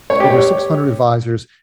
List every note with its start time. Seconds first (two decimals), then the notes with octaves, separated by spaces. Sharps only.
0.10 C#5
0.20 G4
0.30 C#5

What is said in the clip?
Over 600 advisors